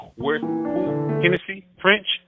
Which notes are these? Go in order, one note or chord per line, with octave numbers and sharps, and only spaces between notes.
A#3
E3
D4
D3
A3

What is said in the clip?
where, who? Hennessy, French.